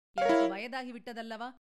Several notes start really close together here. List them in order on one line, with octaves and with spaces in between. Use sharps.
F5 C#5 A#4 E4